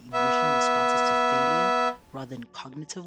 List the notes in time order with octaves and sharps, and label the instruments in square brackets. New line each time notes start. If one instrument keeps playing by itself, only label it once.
[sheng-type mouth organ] B3 E5